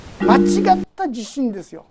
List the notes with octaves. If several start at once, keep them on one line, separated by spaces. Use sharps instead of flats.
G3 G#3 D4 F4 F#4 A#4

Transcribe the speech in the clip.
間違った自信ですよ。